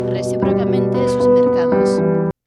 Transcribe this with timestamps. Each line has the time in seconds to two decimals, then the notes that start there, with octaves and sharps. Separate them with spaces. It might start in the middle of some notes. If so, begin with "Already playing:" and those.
Already playing: B2 G3
0.16 B2
0.42 G3
0.68 B2
0.94 B3
1.20 B3
1.46 B3
1.72 G3
1.98 E3